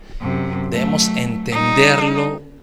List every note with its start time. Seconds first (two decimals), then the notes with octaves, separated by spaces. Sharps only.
0.21 F#2 C3
0.72 F#3 A3
1.52 G3 D#4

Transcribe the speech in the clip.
Debemos entenderlo